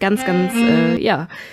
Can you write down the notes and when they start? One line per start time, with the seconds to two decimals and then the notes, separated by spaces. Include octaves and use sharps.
0.15 C4
0.52 A#3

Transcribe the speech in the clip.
ganz, ganz, äh, ja,